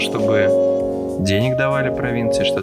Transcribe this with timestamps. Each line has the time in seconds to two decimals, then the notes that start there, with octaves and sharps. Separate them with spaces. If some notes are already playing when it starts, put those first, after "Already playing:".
Already playing: G#2 F#3 A#3 C#4
0.18 C#5
1.20 D#5
1.71 C#3 F#3 A#3 C#4
2.22 C#5